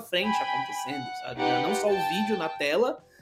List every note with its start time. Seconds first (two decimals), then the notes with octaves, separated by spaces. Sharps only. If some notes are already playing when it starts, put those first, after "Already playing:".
0.23 G5 G#5 B5
0.88 F#5
1.37 D#4 F4 G4 B4 F#5
1.88 G5 A5